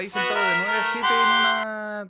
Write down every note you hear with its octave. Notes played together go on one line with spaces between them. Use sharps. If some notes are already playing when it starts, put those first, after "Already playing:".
B3 F#4
A#4 E5
A3 A#4
G4 F#5 C6